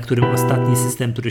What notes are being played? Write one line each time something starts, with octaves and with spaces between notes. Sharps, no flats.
B2 E4 G4 B4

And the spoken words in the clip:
którym ostatni system, który